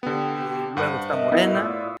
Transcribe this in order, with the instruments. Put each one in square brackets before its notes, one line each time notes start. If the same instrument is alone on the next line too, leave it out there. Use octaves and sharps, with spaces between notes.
[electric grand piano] D3 B3 [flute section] G4 G5
[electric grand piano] G2 F#5 [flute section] C5
[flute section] A#4 D#5 E5
[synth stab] B3 E4
[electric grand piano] A2 [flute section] F4 D5 E6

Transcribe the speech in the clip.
Eh, luego está Morena,